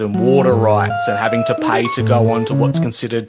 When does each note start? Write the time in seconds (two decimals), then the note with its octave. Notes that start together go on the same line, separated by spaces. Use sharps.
0.14 F#3
0.51 G#2
0.90 F5
1.25 E5
1.58 D#4
1.73 G4
1.85 C#6
2.00 A2
2.28 A4
2.51 C#3
2.74 E3